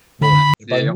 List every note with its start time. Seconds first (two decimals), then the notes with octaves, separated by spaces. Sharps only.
0.21 D3 B5